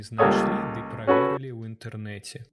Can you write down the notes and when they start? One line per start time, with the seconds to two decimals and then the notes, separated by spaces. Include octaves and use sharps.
0.18 C#2 G3 A#3 A4 C#5 D#6
1.07 C#4 F#4 A4 B4